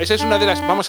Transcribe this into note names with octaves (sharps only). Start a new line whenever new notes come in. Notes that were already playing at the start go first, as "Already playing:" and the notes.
Already playing: F2
D4
D4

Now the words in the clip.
esa es una de las. Vamos